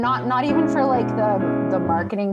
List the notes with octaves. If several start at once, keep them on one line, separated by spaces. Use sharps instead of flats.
B2
G#3 C#4 E4
B2
G#3 C#4 E4
G2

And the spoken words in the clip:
not not even for like the the marketing